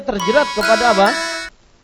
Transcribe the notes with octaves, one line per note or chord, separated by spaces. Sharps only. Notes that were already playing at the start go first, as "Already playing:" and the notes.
C#4 B5 C#6
C#4 E4 F6 F#6 D#7
F#4 G#6 A6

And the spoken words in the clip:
terjerat kepada apa?